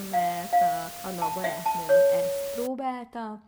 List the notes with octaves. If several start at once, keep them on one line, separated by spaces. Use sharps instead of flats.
F5
F5
A5
E5
A5
C#5